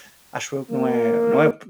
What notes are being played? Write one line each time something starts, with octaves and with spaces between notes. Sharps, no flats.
A#3